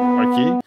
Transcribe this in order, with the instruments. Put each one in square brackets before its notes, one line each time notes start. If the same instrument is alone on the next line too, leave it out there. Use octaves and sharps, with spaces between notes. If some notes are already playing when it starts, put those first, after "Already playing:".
Already playing: [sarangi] B3